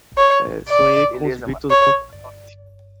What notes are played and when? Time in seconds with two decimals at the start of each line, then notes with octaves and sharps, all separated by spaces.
0.18 C#5
0.69 D5
1.70 C#5